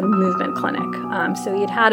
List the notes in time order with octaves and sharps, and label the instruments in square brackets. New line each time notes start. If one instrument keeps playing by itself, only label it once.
[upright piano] F#3 D#6
E6
F#3 D#6
E6
D#6
B2
F#3 D6
B2 G#5
F#5
F#3 G5
B2 G#5